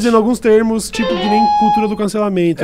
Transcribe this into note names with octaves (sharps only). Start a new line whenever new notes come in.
A4
C5
F4
F#4
G#5